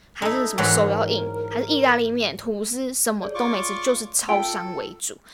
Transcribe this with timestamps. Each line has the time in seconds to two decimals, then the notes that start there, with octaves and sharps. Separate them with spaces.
0.22 D#4 E4 A4
0.58 G#2 E3 F#3 A#4
3.22 G#4 C#5 D5
3.35 F4 C#6 D6
4.29 C#4 F4 A4 F5 G5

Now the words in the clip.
还是什么手摇饮，还是意大利面、吐司，什么都没吃，就是超商为主。